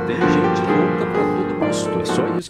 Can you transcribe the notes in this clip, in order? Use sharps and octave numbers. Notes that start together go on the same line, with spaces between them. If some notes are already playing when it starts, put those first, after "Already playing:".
Already playing: G2 D3 F3 A#3 F#4
G2 D3 F3 A#3 F#4
G4
G2 D3 F3 A#3 G#4
G2 D3 F3 A#3 G#4
G#2 F3 A#3 D5
A4
G#2 F3 A#3 F#4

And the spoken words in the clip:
Tem gente louca para todo gosto. É só isso